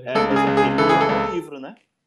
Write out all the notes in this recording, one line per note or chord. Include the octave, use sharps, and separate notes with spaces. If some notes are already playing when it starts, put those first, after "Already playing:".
C#2 A4
C#3
G#4
C#2
G#4
C#3
E3 A4
C#2 G#4
A4
C#2